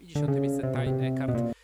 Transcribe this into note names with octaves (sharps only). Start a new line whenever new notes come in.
D3
C#3
C3
B2
C3
B2
A#2